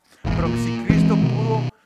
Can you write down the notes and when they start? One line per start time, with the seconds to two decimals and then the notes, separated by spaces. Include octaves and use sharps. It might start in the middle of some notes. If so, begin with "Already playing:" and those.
0.25 D#1 G#1 E2
0.45 A#2
0.90 E3 G#3 C4
1.22 B2 D#3